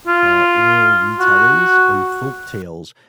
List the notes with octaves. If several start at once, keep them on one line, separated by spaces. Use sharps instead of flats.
F4
F#4